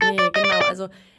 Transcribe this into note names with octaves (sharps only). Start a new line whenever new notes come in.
A4
D5
D#5
D5
D#5
D5